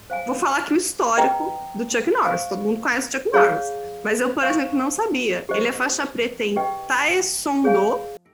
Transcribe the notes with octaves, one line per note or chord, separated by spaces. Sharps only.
C5 F5 G#5
B4 D#5 G5 A#5
C5 F5 G#5 C#6
G#4 C#5 F5
C5 F5 G#5 C#6
G4 C5 D#5
G4 B4 D#5 G5
G#4 C#5 F5 G#5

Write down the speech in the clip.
vou falar aqui o histórico do Chuck Norris. Todo mundo conhece o Chuck Norris. Mas eu, por exemplo, não sabia. Ele é faixa preta em Taekwondo.